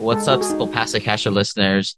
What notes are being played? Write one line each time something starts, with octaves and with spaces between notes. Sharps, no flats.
G#3 A4
F#4
G#4
D#4